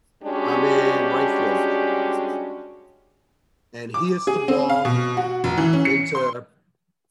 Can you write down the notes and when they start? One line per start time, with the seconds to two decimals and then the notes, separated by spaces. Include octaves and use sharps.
0.24 G3 G#3 C#4 D4 F#4 G4
3.94 D6
4.27 G#4
4.48 C4
4.70 F5
4.85 B2
5.17 F#4
5.44 F1
5.58 E3
5.73 C#4
5.85 C#7
6.15 C6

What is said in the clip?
I'm in right field. And he hits the ball into